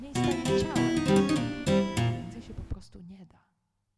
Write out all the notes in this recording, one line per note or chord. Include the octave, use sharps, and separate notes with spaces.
B2 F#4
F4
E4
G3 C4 E4
E4
B2 E4
D#4
G3 C4
C#4
D#4
A#2 D4
G3 C4 E4
A#2